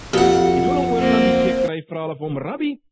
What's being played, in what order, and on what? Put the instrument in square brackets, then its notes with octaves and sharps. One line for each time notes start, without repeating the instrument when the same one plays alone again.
[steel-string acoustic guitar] F2 F#5 [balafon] F#4 G4
[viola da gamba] A#3 C4 [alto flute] C5